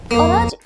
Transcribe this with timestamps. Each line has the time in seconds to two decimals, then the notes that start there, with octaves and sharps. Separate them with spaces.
0.11 F2 A#3